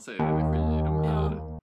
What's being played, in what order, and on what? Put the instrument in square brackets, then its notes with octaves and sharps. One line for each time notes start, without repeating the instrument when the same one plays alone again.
[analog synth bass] D#2